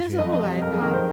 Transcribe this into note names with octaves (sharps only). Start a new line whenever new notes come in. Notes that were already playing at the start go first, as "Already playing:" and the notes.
F2 D#5
D#5
C3
F2 A#4
G#4
D#3 A#4
C5